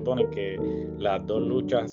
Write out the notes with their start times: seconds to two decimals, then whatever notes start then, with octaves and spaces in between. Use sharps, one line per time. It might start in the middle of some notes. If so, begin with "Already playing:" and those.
Already playing: D#2 D#3 F#3 A4
0.20 A#4
0.57 D#2 D#3 F#3 A4
1.34 G2 D3 F#3